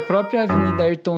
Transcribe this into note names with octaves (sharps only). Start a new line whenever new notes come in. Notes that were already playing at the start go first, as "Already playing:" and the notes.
Already playing: A#4
F#2 E3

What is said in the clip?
própria Avenida Ayrton